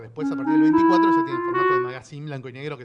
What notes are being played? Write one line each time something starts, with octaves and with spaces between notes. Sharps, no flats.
C#4
D#4
E4
F4
F#4